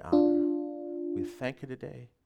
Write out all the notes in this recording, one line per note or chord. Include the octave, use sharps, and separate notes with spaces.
D4 F4